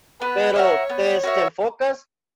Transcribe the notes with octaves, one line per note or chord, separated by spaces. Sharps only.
B3 B4
F#4 A#4 C#5 E5
B3
F#4 A#4 E5